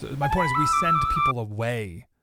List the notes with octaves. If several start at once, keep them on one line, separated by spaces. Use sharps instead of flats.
G#5
A5
B5
E6
D6
E6
D6
E6
D6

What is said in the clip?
So my point is, we send people away